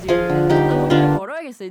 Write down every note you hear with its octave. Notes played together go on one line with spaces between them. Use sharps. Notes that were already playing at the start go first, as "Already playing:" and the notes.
F3 F4 G#4
D3
D3 D#4 G4
B3
D3 D4 F4